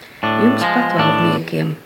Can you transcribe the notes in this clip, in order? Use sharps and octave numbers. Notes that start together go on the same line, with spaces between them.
A2 D4
F3 G#3
A2 D4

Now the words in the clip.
Jums patvaldniekiem